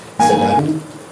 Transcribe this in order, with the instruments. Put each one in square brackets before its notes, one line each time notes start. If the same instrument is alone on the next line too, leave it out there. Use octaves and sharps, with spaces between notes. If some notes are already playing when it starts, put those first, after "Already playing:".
[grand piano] A#3 G#5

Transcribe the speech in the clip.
Ist er dein,